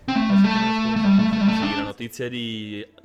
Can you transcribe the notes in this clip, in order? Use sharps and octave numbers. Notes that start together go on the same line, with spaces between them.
C4
A3
G3
A3
A3
G3
A3
A3
G3
A3
D4